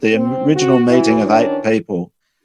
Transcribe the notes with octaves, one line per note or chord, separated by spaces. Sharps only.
C4
F#4
E3
D#3 C#4 D4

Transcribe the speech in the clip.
the original meeting of eight people